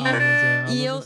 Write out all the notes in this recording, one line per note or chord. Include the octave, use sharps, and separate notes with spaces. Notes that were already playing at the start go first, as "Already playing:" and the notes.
C4
A#2
D4